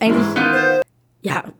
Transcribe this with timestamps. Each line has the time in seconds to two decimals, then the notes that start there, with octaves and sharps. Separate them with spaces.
0.06 A1 G#2 E3 E4
0.36 D#3 B3 F4 C6 G6
0.53 C5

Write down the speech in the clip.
Eigentlich, ja,